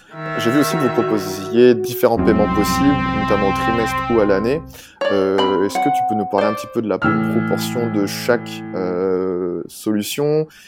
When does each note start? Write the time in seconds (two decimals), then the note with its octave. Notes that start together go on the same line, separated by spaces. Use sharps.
0.14 D#3 E5
0.71 F#4
2.17 F1 C2 F#2 C4
5.01 C#5 D5
5.38 C4 B5
5.75 F#5
6.38 C5 D5
7.02 A2 E3 E6 F6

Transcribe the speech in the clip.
J'ai vu aussi que vous proposiez différents paiements possibles, notamment au trimestre ou à l'année. Euh, est-ce que tu peux nous parler un petit peu de la proportion de chaque solution